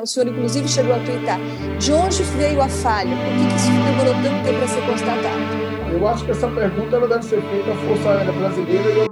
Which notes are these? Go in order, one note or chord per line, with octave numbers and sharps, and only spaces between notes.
B2 A3 D4
E2 D3 G3
A2 G3 B3 D4
G2 D3 A3 D4
D2 D3 A3
G2 D3 A3 E4
B2 A3 E4